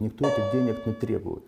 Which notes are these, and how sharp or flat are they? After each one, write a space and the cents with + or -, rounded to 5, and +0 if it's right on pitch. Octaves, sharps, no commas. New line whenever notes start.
C#5 +40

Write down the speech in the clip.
Никто этих денег не требует.